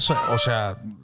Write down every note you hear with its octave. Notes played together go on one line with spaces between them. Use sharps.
A#5
D#6
E6
D5